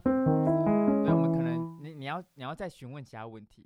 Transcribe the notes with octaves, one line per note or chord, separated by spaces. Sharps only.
C4
D#3
E4
G#3
C#4
E3